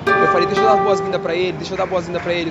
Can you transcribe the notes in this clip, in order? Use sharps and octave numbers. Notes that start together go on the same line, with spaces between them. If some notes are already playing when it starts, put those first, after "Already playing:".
G4 D5
G4